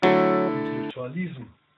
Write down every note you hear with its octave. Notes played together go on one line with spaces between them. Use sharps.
D3 F#3 A3 E4 A4